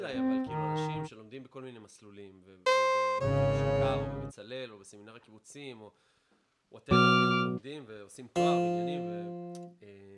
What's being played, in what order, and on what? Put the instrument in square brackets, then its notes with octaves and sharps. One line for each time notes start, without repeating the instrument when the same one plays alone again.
[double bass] C4
D#3
[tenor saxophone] C5
[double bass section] G#1 C#3 [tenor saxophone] C#5
[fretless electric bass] B2 F#3 [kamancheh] D6 F6
[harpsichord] F3